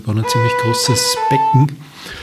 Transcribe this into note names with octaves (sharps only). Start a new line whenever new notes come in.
B4
B4
A4